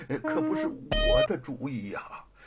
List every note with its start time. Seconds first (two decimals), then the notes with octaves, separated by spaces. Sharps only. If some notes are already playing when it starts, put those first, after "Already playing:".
0.24 D#4
0.93 D1 D#5